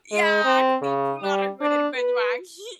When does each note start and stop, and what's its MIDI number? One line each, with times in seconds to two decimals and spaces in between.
0.12 0.41 56
0.45 0.76 60
0.82 1.14 49
1.23 1.49 55
1.61 1.88 62
1.96 2.35 71